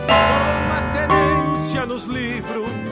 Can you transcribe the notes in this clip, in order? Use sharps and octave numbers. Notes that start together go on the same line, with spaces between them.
F1 D#2 E5 G#5 C6 F7
D#3 G4 C6 C#6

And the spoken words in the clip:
Toma tenência nos livros,